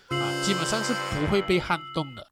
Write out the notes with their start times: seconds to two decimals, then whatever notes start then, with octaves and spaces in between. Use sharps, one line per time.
0.11 G2 C#3 F4 C5 E6 C7 F#7